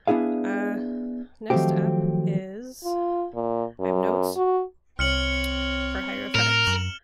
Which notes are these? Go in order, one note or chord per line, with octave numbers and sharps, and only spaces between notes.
B3 D4 E4 G#4 F5
D#3 F3 F#3 A3 C4 G4
F4
A#2
F#2
F#4
C2 C4 C#5 F6 C#7 F#7
A2 A#4 F6 E7
F#2 F#7